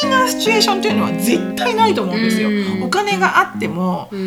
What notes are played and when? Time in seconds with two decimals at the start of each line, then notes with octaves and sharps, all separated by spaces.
0.02 G#2 C4 D#4
0.46 F#3 A#3 C#4
0.89 G#2 G#3 C4
1.34 F#3
1.79 G#2
2.22 F#3
2.66 G#2
3.11 F#3
3.54 G#2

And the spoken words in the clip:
シチュエーションっていうのは絶対ないと思うんですよ。お金があっても、